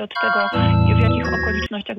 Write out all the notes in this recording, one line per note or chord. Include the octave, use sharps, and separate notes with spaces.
F5 B5 C#6 F6 G6
E2 A2 E3 G3 A5 E6
D#2 F3 F#4 G#6 A#6